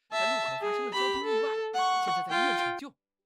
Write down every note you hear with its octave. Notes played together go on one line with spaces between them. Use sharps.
E5 A5
G#4
G4 B5
A4
F#5 C#6
F4 G5